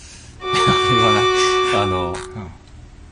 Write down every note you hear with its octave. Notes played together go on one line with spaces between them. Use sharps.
F#4 D6